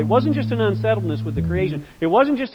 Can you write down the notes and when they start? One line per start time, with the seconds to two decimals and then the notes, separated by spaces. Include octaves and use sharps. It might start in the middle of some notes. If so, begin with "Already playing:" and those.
Already playing: A2 A3
1.37 E2 E3
1.57 D3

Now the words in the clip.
It wasn't just an unsettledness with the creation. It wasn't just